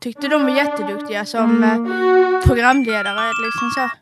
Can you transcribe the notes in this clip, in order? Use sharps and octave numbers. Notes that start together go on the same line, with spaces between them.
D4
A#3
F#4
D7
F6
G7
D6
E7
G#6
C#6
A#6